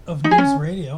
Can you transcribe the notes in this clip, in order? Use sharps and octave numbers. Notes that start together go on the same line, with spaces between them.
D#4
G#4
C#4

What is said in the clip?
of News Radio.